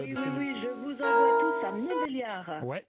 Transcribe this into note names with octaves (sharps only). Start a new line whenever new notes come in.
C#4 F#4
A#3 C#4 E4 A#4
B4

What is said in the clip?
Oui, oui, oui, je vous envoie tous à Montbéliard, ouais.